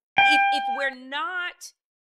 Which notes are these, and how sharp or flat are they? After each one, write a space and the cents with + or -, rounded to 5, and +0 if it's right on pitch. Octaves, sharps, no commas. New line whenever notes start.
G5 +25